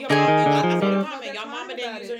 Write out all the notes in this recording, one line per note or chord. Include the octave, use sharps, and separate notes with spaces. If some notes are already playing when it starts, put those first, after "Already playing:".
D3 D#4 G#4 D#5 G#5
D#3
D3
F3
G3